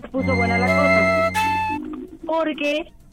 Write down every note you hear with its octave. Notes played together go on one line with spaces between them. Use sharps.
F#2 C7
E5
A5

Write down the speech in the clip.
se puso buena la cosa. Porque